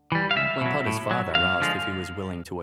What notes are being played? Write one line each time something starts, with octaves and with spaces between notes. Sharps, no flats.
E3 G3
F5
C#2 E5
B2 F#3
A2
F#3
F2 F5
D3 F3 G#3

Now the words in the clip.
When Potter's father asked if he was willing to